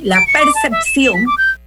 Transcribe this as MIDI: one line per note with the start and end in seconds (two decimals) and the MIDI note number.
0.15 0.26 98
0.27 0.38 97
0.39 0.54 86
0.55 0.66 81
0.71 0.82 76
0.85 0.95 100
1.01 1.13 100
1.14 1.25 95
1.26 1.38 86
1.38 1.50 91